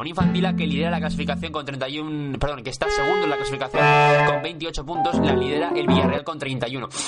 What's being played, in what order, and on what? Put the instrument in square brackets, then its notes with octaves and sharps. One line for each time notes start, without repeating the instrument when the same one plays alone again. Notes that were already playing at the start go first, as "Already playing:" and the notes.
[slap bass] E2 F3 A3
[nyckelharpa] G#4
[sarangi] D3 [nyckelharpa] E5
[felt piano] G5
F1
F#4
D4
F4
F#2
B3